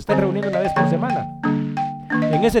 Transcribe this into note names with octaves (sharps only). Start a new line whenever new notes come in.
D3 G3 C4 C5
D5
D#5
G5
D3 F3 A#3 G5
G5
D3 G3 A#3 D4
G5
D#3 A#3 D4
D#5
G5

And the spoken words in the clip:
estén reuniendo una vez por semana? En ese